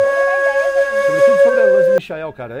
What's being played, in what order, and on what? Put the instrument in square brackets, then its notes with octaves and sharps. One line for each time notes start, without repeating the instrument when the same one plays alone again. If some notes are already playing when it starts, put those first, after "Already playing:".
Already playing: [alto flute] C#5
C5